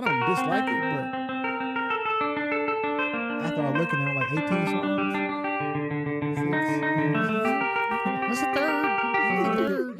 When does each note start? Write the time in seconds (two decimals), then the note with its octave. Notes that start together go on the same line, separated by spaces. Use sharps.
0.06 A#4
0.21 F#4
0.37 C4
0.52 C4
0.67 A#4
0.83 C4
0.99 C4
1.13 C4
1.29 C4
1.44 A#4
1.60 C4
1.76 A#4
1.90 A4
2.05 A4
2.21 D4
2.37 D4
2.52 A4
2.68 A4
2.84 D4
2.99 C5
3.13 A#3
3.30 D4
3.44 D4
3.60 A#3
3.75 C5
3.90 C5
4.07 C5
4.21 C5
4.37 D4
4.52 G3
4.67 D4
4.83 D4
4.98 G3
5.14 D4
5.29 D4
5.44 G4
5.60 D3
5.75 D3
5.91 D3
6.06 D3
6.22 D3
6.37 D3
6.53 D#4
6.68 D3
6.83 D#4
6.98 D3
7.15 A3
7.29 A3
7.45 G4
7.61 A#4
7.76 A#4
7.91 G4
8.06 C4
8.22 G4
8.37 C4
8.53 G4
8.68 A#4
8.84 G4
8.98 A#4
9.14 G4
9.30 F#3
9.45 A3